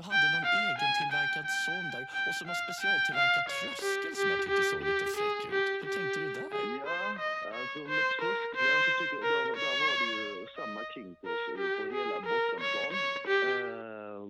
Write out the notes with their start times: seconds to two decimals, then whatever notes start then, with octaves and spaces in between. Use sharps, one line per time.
0.12 G5
0.45 F5
0.78 G#5
1.12 G5
1.46 G5
2.13 G5
2.47 F5
2.81 G5
3.15 F5
3.49 C#5
3.82 G4
4.16 G4
4.49 G4
4.83 G4
5.17 G#4
5.51 G4
5.84 G4
6.52 G#4
6.87 C5
7.19 D#5
7.54 C#5
7.88 C5
8.21 A#4
8.55 C5
9.23 A#4
9.57 C#5
10.57 D#5
11.25 A#4
11.58 G4
11.93 G#4
12.26 A#4
12.60 C#5
12.93 C#5
13.27 G4